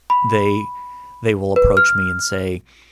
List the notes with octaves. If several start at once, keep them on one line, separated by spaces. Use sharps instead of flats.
B5
B4
F6